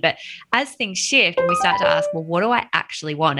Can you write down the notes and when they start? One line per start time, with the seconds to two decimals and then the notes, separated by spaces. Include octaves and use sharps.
1.37 C5
1.49 D#6
1.60 G5
1.71 B5
1.83 D5